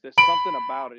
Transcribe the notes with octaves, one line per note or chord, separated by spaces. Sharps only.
B5 D7 F#7